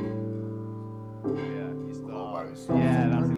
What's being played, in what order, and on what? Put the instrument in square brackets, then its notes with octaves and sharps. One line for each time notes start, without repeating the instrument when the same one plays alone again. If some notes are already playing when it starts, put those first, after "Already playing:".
Already playing: [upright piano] A2 G3 D4
D3 C4 G4
E2 C3 E3